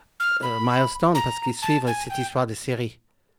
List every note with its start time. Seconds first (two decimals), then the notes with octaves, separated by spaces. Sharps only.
0.20 F6
0.43 B5
1.15 A#5
1.62 A5
1.87 G#5
2.10 G5